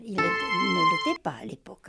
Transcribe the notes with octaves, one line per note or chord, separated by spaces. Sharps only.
A4 C6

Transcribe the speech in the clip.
Il, ne l'était pas à l'époque.